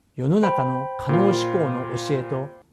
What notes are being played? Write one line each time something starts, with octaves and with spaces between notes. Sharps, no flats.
C5 G5 B5
A#2 F4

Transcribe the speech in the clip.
世の中の可能思考の教えと